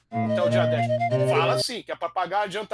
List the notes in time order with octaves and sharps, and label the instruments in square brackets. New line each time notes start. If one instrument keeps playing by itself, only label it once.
[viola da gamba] A2 [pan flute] F5
[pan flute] D#5
[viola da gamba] A#2 [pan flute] D5
[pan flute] D#5
F5
D#5
F5
[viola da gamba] C3 [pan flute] D#5
[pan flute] D5
D#5
A4
D#5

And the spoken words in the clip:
até o dia 10. Fala sim, que é para pagar